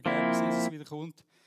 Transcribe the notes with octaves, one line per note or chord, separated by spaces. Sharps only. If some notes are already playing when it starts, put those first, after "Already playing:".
F3 A#3 C4 E4